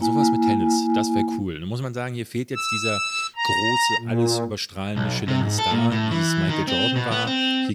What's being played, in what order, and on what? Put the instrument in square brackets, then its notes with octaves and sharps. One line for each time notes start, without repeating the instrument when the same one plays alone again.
[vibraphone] A#3 E4 G#5
[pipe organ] E6
A#5
A#2
[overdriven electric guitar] B1
C3
G#2
A4
A#2
A2
E3
D#3
C4
B2
B3
C4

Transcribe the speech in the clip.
sowas mit Tennis, das wäre cool. Da muss man sagen, hier fehlt jetzt dieser große, alles überstrahlende, schillernde Star, wie es Michael Jordan war. Hier